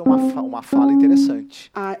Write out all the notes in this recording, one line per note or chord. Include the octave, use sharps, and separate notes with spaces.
C4
C#4